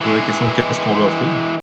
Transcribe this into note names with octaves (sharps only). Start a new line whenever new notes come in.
E3 G#3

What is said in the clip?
poser la question qu'est-ce qu'on veut offrir?